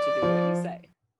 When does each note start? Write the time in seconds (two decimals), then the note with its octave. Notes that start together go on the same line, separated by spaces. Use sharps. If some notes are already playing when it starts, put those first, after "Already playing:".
Already playing: D5
0.22 F3